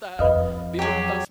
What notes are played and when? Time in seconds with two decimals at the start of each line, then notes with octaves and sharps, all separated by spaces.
0.19 F2 B4 D#5 F5
0.79 F#3 G4 G#4